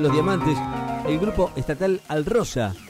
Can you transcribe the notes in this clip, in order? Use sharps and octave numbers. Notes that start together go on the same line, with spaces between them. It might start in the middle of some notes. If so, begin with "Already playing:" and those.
Already playing: D#3
C3 C6
C#6
C3 A#5
G#5
A#3 F#5
F5
D#3 C5
D#5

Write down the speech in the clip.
los diamantes, el grupo estatal Alrosa,